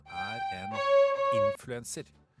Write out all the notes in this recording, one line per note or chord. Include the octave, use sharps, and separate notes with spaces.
G5
C#5
C#5